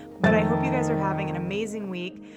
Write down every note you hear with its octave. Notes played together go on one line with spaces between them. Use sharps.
F2 D#3 A3 A6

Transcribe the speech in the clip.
But I hope you guys are having an amazing week.